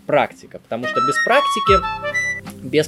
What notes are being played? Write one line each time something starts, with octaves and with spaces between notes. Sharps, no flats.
D#5
E6
A#6
C#6
E6
A5
D5
B6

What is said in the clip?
практика, потому что без практики без